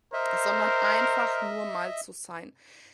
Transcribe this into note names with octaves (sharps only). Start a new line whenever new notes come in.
A#4 C5 D#5 E5